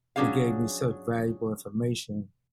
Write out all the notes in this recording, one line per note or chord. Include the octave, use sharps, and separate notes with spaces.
F#3 C#4 D4 G#4 F5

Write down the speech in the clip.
it gave me such valuable information